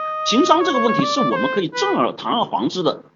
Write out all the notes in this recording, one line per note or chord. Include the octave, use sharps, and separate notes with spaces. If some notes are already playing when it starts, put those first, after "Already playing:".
Already playing: D#5
C#5
C#5
C#5
D5
D5
C#5
C5
B4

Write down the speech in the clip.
情商这个问题是我们可以正而堂而皇之的。